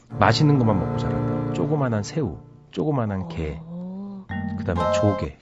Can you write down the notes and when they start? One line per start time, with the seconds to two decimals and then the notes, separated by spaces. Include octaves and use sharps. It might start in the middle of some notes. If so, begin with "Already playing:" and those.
0.11 A#1 D3
4.29 F#2 D#3 G3 A3 A#3
4.76 E2 C5 D#5 G#5 A5 E6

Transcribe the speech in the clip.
맛있는 것만 먹고 자란대요. 조그만한 새우, 조그만한 게, 어... 그다음에 조개